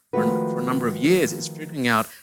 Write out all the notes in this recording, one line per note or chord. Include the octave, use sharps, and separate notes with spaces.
D#3 F3 G#3 A3 F#4 B4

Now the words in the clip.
for, for a number of years is figuring out